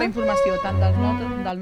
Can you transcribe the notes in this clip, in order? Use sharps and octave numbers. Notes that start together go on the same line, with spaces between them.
C#5
F#2
B3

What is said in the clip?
la informació, tant del, not del